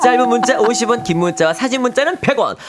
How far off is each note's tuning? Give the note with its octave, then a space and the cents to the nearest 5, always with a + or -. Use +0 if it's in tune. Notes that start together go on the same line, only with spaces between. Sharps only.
E4 +10 F#5 +30